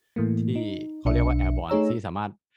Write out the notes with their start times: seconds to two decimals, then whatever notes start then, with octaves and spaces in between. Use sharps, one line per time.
0.16 A2 E3 A3 A#3
0.55 D#4
1.05 B1 D4 E5 C#7
1.69 A3 D#4 G#4 C#5 A#5 E6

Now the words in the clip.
ที่เขาเรียกว่าแอร์บอลที่สามารถ